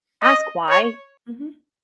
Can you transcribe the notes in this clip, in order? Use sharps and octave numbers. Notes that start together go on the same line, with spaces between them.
D#5
C#5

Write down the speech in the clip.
ask why mm-hmm.